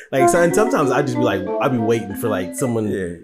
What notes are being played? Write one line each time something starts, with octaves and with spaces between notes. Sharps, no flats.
A3 F4
C#4
C#4 F#4
C#4
F#4 G4
D#4
D4 D#4
C5
A3 E4
A3
A#3 C#4
A3
C4
C4
D5
D5